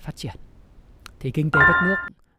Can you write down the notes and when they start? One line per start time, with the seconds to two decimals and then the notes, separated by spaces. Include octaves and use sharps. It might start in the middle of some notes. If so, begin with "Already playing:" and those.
1.54 F6
1.57 C6
1.60 A6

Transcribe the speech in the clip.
phát triển. Thì kinh tế đất nước